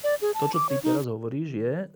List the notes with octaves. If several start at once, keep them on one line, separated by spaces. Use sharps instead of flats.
D5
G#4
A5
D6
C#5
D#4